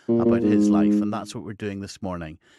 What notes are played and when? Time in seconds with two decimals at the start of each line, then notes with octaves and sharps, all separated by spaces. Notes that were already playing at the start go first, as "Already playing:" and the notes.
0.09 A#2
0.25 A#2
0.43 G#2